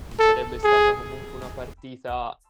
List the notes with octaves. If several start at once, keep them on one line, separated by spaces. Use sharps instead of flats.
A4
G#4